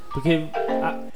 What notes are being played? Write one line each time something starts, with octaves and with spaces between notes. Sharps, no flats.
A#5 D6
E5
G4 A4 A#4 E5 F5 G5
A#3 C#4 C5 D#5 G5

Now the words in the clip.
Porque a-